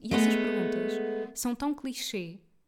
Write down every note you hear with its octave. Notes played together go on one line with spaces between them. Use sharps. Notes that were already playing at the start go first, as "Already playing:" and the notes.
G#3 A3 B3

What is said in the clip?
E essas perguntas são tão clichê,